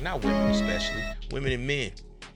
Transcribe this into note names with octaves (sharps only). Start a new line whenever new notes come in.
G#3 C#4 E4 C#5 D#5
E5 A#6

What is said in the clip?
Not women especially, women and men.